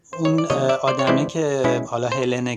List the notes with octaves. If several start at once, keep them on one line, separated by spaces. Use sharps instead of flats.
C5
C#5
D5
C3 D#3 F#3 A#3 D4 C#5 D#5
D5 E5
C5 D5
C#5
E3 G#3 C4 E4 C5 D5
B2 G#3 C#4 E4
C5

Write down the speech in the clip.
اون آدمه که حالا هلنه